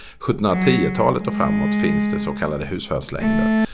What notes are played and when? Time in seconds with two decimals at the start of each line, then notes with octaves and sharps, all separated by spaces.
0.51 F#3
1.18 G#3
3.21 A3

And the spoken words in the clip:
1710-talet och framåt finns det så kallade husfärdslängder.